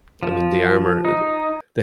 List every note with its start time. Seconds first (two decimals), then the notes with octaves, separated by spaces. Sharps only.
0.23 F3
1.05 D#4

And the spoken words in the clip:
I mean, the armor, they